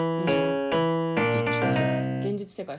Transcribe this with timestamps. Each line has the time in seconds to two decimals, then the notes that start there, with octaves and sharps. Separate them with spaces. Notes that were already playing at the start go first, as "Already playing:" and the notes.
Already playing: E3
0.28 C#3
0.72 E3
1.17 A#2 D4
1.47 D4
1.62 C2
1.76 D#4